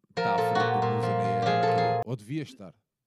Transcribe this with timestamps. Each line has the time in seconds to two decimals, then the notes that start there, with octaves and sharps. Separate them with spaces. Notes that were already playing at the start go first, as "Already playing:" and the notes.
0.17 F3 A#4
0.38 A#2 A4
0.55 A#2 F#4 G4
0.82 A#2
1.03 F3
1.24 F3
1.42 F3 G4 G#4
1.63 A#2 A4
1.78 G#4